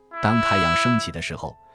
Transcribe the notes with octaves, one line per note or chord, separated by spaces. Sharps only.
E4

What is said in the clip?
当太阳升起的时候，